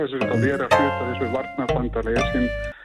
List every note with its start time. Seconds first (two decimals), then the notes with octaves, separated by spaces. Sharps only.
0.21 G#2 D#3 C#5
0.47 F#3
0.71 F#2 C#4 A4 C5 D#5 F5 A5
1.69 G#1 D#3
2.16 A#1 D5 F5 D6